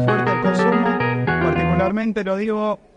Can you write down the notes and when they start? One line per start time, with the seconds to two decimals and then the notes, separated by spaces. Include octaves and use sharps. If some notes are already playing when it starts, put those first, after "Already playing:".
Already playing: B2
0.08 F#4 G#4
0.18 B3
0.27 G#4 A#4
0.44 F#3 G#4 A#4
0.59 G4 A4
0.72 B3 G#4 A#4
0.86 G#4 A#4
1.00 B2 G#4 A#4
1.27 E2 F#4 G#4
1.41 F4 G4
1.55 E2 F4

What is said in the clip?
fuerte del consumo. Particularmente lo digo